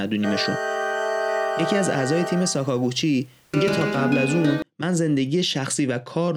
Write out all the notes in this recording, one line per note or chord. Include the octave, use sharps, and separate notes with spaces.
A3 G4 D#5 F#6 G6
G3
G#3
G#3
B3
G#5
D4
D#4